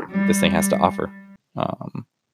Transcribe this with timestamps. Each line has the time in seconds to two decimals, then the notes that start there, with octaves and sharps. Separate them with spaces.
0.10 G3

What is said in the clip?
this thing has to offer. Um,